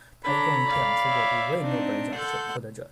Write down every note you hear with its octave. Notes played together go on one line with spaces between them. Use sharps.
D4 A4 C#5 A#5 B5
D5 F5
C#5 E5
C4 D4 D#4
A4 F#5 C6 G6